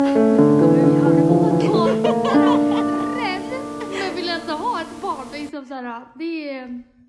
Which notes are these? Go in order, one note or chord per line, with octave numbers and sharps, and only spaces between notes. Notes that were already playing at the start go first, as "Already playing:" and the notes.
Already playing: C#4
A3
D3
E3
D3
E3
F3
E3
A3
A#3
D4